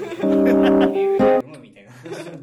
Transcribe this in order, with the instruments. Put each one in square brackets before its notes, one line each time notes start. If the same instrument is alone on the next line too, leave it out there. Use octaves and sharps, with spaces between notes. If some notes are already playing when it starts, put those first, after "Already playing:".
[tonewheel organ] G3 C#4 D#4
G4
[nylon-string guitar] C4 G#4 [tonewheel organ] D#5